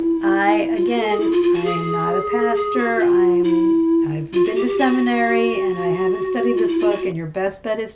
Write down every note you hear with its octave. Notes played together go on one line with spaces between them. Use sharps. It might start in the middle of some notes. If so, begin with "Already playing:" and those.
Already playing: E4
F4
F#4
A4
G#4
E4
F4
F4
F#4
G#4
G#4
F#4
F4
E4
F4
F#4
G4
G4
F#4
F4
E4
F4
F#4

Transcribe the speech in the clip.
I again I am not a pastor. I'm I've been to seminary and I haven't studied this book, and your best bet is